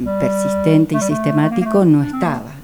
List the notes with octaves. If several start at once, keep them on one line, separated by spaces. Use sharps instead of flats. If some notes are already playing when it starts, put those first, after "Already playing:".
G3
A3
G3
A3
A3
A#3
A#3
A3
D4
C4
A#3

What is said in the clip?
persistente y sistemático no estaba.